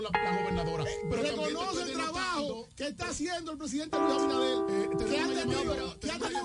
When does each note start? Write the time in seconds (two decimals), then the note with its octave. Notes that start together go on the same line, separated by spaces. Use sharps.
0.15 G#4 A#4 G#5
3.93 E4 G4